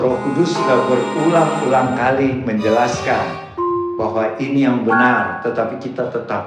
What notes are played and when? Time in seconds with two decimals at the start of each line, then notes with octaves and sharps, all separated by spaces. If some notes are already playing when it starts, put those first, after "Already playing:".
0.10 G#3
0.55 C3 D4 A#4 A5 C6
2.59 D5 B5 D#6
2.94 G4 C#5 D#5
3.57 F4 C6
4.89 G5 A5 C#6 F6 F#6 G#6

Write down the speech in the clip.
Roh Kudus sudah berulang-ulang kali menjelaskan bahwa ini yang benar, tetapi kita tetap